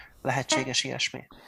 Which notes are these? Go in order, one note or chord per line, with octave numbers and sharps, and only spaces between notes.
D#4